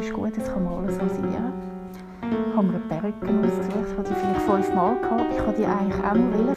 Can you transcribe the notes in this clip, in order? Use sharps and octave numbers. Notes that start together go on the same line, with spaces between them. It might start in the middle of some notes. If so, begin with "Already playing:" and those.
Already playing: A3
C4
F#3
G3
G3
F#3
A#3
A3
F#3
G3
F#3
F#3
G3
G4
F#4
F#4
D#4
F#4
G4
F#4
G4
F#4
D#4
C4
F#3
G3
F#3
A3
G3